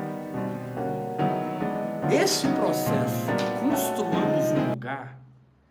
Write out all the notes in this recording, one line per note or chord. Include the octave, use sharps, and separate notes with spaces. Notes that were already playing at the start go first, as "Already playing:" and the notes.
Already playing: D#3 G3 B3
B2 G3 C4
D3 G3 A#3 C#4 F#4
D#3 F#3 B3 E4 G#4
E3 G#3 B3 D4
D#3 F#3 B3 D4 F4
C#3 F#3 B3 D#4 F#4
A#2 F3 G#3 C4
G3 B3 D4 F#4 A#4
A3 C#4 F#4 A4
D3 F3 G#3 C4 D#4
D#3 G#3 C4 E4 G#4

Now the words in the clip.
Esse processo, construamos um lugar,